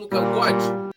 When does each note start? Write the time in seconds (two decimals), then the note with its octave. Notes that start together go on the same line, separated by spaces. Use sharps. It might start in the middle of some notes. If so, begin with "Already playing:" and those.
0.12 A#2 G3
0.47 G3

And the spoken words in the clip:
no cangote,